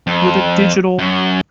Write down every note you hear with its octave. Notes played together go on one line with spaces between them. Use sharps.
F2
F#2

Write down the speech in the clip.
with a digital